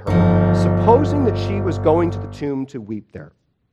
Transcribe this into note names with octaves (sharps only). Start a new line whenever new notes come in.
G1 F3 D#4